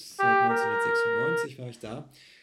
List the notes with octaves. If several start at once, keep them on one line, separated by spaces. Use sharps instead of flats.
G4
A#4